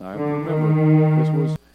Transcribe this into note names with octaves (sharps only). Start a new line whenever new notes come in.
D3
D#3